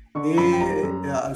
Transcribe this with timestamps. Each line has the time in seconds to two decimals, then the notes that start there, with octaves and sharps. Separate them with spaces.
0.15 D3 C#6
0.38 F#2 B5
0.53 G5
0.61 G3 A#5
0.83 F#2